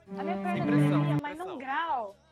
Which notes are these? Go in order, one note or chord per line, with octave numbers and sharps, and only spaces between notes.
G3
D3